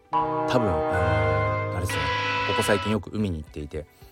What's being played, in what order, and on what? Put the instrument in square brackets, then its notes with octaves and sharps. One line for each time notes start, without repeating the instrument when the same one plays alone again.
[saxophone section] B2 D#3 [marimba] G#5 B5 C#6
[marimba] G#2 F#6 [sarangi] C5
[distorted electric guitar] C#4 E4 [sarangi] B4